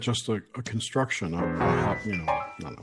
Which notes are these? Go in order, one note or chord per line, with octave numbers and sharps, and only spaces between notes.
E2 D4 C5
B1 E2 F#4 G#4 C5 F5
B6
D7
C#5 D5 G5 G#5 A#5 C6
E6